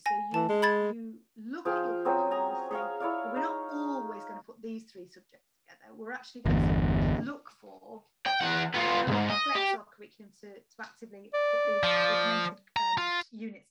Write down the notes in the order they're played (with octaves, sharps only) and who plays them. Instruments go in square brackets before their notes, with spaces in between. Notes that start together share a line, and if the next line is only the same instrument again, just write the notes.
[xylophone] G#5 A#6
[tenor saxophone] E3 [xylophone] A5
[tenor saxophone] G#3
[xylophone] B5 G#6 A6
[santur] F3 G#4 F5 G5
F#3 C4 C#4 G#4
G#5 A#5 D#6
G#4 C#5 F5
E4 C#5 D5 F5
D#4
[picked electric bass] G1 E2
[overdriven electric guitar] G5
E3 F#5
B3 F4
C2 G#2
D#5
G4
[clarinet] D5
[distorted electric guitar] F3
A#5
F4